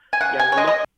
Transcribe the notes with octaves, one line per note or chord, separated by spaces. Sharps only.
G#5
C#3 F#5
G#5
C#5
G#3 D#5
D#5